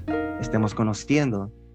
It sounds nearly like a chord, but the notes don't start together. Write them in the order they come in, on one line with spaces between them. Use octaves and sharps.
D#4 F5 A#4